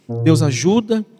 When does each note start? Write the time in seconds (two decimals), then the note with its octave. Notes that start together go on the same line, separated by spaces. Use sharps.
0.08 A#2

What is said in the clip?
Deus ajuda,